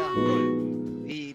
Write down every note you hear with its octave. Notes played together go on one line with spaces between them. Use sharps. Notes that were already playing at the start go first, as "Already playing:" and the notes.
Already playing: F#4
A#2 F3 G#3 B3 D#4